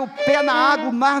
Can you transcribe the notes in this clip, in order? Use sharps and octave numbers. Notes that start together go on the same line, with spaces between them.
D5
D#4